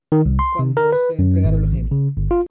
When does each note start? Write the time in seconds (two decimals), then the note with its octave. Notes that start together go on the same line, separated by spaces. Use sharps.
0.12 D#3
0.26 C2
0.39 C6
0.59 C3
0.77 A#4
0.92 B4
1.19 F#2
1.44 G#1
1.73 A1
1.91 C#3
2.17 G1
2.31 F4